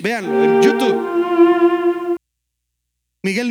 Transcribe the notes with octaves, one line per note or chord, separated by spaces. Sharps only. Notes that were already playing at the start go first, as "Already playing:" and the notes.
A#3 G4
F4